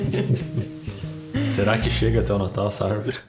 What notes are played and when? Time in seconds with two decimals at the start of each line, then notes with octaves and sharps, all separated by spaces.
0.04 C3
0.41 D#3
0.87 G2
1.03 D#3
1.36 A2
1.63 A3
1.81 A#1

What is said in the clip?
Será que chega até o Natal essa árvore?